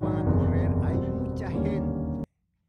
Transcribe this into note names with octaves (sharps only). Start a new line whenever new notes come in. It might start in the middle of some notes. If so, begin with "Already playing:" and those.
Already playing: A#1 G#2 D#3 F#3
F#1 E2 C3
B2 G3 C4
D#2 D3 G3 A#3 C#4